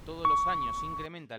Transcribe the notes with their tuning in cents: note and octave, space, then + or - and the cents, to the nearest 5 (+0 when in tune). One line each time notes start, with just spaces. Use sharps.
C#6 +20